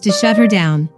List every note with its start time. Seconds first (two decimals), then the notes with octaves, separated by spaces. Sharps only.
0.09 D5
0.24 D#5
0.38 D5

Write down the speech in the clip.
to shut her down,